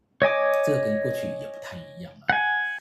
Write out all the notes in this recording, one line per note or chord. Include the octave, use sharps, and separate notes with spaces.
C#5 D#5 G#5 D6
F#5 G#5